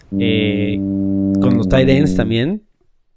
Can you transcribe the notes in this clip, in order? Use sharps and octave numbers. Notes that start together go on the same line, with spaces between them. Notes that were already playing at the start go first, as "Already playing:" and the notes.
G2
F#2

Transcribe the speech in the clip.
eh, con los tight ends también.